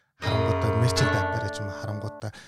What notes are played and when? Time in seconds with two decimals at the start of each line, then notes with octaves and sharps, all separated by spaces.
0.22 F#2 C#3 A#3 D#5
0.96 A3 D4 C#5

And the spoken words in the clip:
харангуудаа мерчант аппараа ч юм харангуудаа